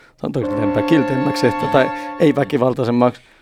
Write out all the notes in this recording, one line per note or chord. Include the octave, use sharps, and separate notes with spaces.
D4 C5 C#5 F5 A5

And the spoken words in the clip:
sanotaanko lempeä kilteämmäksi ehkä, tai ei väkivaltaisemmaksi,